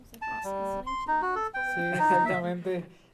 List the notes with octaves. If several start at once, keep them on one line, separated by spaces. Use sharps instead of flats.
A5
G3
C6
D#4
F#4
A4
G5
D#4
E5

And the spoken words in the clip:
O sea, que no son enchiladas, jóvenes. Sí, exactamente.